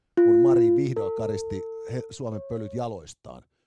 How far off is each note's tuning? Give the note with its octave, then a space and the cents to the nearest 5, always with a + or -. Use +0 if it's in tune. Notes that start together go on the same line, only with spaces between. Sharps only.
F4 -10
A4 +40
C#5 -20